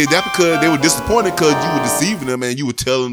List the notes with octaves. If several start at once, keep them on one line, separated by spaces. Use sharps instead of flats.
G5 C6 D6
A3 F5 D6 E6 G6
D#2 C#4 B4
E2 F3 G3 F4
F#2 D3 G#3 D#4 D5 G5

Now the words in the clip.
is that because they were disappointed because you were deceiving them and you were telling